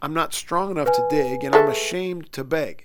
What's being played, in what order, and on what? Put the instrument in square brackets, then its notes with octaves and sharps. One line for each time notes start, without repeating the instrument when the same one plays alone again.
[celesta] B4 G#5
[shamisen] G#3 A3 A4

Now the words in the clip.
I'm not strong enough to dig, and I'm ashamed to beg.